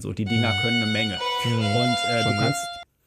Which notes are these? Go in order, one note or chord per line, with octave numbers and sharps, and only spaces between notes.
F#5
B4
F5